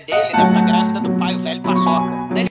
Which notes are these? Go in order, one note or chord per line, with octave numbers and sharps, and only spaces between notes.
D#5 F#5
A2 F#3 F#5 A5
B2 F#3
B2 F#3 B5
C#6
G#5 B5
B2 F#3